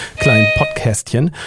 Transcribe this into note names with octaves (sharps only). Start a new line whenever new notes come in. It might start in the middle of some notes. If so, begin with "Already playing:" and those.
D#5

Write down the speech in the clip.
kleinen Podcastchen.